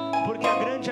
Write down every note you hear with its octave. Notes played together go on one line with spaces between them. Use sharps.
G#5
F4 C5 D#5 C#6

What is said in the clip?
porque a grande